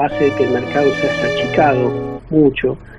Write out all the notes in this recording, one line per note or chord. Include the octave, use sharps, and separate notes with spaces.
G#2 D5
G#2
B3
E3 D5
D4
E3
G#4
B2
C#4
G#4
B2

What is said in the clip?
hace que el mercado se haya achicado mucho